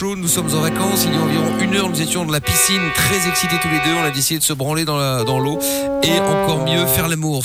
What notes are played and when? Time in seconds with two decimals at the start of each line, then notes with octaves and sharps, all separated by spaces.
0.26 A2 C4 F#4
2.43 F#4 G4 B4 F#5
5.20 A4
5.53 C#4
6.07 G3
6.55 C3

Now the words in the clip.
nous sommes en vacances. Il y a environ une heure, nous étions dans la piscine, très excités tous les deux. On a décidé de se branler dans la dans l'eau et encore mieux faire l'amour.